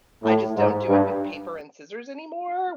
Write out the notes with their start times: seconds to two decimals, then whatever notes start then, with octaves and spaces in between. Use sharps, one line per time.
0.23 A2
0.56 G#2
0.88 G2